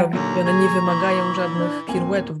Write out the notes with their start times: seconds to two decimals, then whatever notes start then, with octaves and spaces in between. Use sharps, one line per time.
0.12 D#2 A#2 D3 F#3 A#5
0.45 G#4 C#6
0.85 E3
1.57 D4
1.88 D1 A#3 C4 G#5